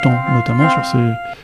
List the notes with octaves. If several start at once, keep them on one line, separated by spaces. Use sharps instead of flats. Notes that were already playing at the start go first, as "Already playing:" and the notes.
Already playing: F5
C4
F4
F4
C4 F5
C4